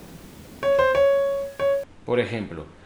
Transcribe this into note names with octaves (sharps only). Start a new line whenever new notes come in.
C#5
C5
C#5
C#5